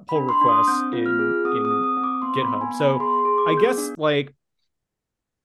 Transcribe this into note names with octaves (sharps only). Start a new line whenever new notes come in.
B5
D4
C6
D4
D#6
C4 G6
F4
F6
G#4
C4 D#6
D#6
C4
D#6
C4
D6
B3 C6
B5
B3
G#5
B3
B5
G#4 C6
C6
G#4
D6
B3
G6
D4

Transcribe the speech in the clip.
pull requests in in GitHub. So I guess like